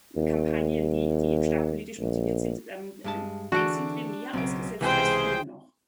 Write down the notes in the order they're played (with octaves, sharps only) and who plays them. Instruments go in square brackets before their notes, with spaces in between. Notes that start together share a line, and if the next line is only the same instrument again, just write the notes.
[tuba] D#2
A#1
[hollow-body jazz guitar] G2 G#3 A5
[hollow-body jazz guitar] D3 E3 G#4 [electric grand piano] D4 A5 D7 [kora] F#4 F#5
[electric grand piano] B1 F#3 D7 [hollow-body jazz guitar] C#3 C4
[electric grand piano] C#2 E3 [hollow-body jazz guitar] C3 [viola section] G#4 C5 G5